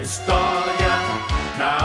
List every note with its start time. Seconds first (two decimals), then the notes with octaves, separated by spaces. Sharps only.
0.17 F#4 F5 F6
0.58 B5 C#6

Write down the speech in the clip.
história. Na